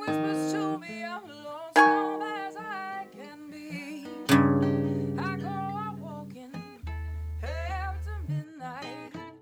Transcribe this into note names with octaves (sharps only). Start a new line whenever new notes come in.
D#3
D#3 G#5 C#6
G2 C#3
D#2
D3